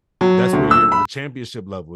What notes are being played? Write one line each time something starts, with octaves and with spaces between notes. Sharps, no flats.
F#3
D2
E6
B5